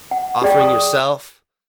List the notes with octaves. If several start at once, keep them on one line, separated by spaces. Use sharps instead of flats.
F#5
G4 G#4 D5 G5
C#6 D#6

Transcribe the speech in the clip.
offering yourself.